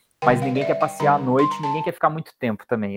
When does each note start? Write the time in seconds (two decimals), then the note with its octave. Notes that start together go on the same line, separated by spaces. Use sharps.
0.22 D3 G3 D4 G5
0.42 F5
0.55 D5
0.61 E5
0.81 G5
1.00 D3 G3 D4 A#5
1.39 C6
1.51 A#5
1.63 A5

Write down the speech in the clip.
mas ninguém quer passear à noite, ninguém quer ficar muito tempo também.